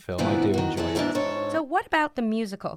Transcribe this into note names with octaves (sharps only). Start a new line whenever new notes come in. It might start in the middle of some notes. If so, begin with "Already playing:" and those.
A#2 D3 E3 B3 C4 E4
D#3 F#4
E2 E3 G#4 A4 F#5
E2 G#2 B2 E3 D4
G#2 A4 C#5